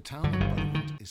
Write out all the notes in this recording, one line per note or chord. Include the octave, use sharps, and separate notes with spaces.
G2 D3
F#3
G1 D#3
D3 D#3
D#3